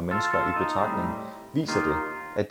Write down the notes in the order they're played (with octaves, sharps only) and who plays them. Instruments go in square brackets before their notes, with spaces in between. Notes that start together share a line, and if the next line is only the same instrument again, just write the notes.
[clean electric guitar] F4 A4
F4 A4
D#4
A2 G3 C4 D#4
D#2 D#3 A#3 D#4 F4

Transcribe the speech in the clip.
mennesker i betragtning, viser det, at